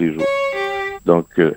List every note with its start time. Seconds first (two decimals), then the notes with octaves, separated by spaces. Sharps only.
0.19 C#5
0.55 G4